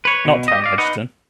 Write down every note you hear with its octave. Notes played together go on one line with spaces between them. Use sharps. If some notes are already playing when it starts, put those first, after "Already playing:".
B4 C#5
B2
G4 D#5
D5 F5
D#4 B4 D#5 F#5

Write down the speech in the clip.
Not Taron Egerton.